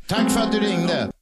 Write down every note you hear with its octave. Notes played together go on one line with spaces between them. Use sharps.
F#3 G#3 A3 B3 C4